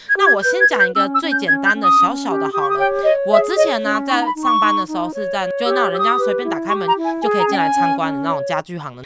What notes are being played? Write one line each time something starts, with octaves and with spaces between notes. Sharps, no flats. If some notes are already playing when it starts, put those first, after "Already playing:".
G#6
G4
G#6
B4 G6
G#6
B4
G6
C#4 E6
E6
C#4
G6
C#4 G#6
G6
C#4
D#6
C#4
G4
G4 D#6
C#6
D#6
C#5 G5
C#5 D#5
G#4 E5
C#5 D#5
C#4
C#6
D#4 C#6
A#5
B5
D#4
C#6
D#4
D#4
C#5
C#5
G4 E6
G4 E6
D#6
B4
E4
G4 C#6
A#5
E4
G#5
G#4 G#5
A#5
C#4 G5
G#5
C#4
C#4
C#5